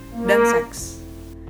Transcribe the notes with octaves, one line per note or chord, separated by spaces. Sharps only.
A#3